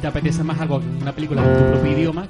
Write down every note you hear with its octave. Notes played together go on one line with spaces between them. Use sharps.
E3
F2 C3 A#3